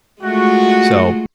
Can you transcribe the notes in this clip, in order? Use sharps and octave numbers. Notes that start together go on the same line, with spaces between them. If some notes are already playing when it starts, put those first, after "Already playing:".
G#3 A3 F4 F#4